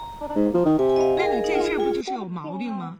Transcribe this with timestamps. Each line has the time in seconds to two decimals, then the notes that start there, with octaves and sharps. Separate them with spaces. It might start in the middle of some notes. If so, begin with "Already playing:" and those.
Already playing: A#5
0.35 G#2
0.54 F3
0.65 D#3
0.78 C3 G#5
0.89 G#5
0.96 D#5
1.01 F5
1.17 G#4
1.22 A#4
1.33 G#4
1.44 D#4
1.55 F4
1.66 G#4
1.80 F4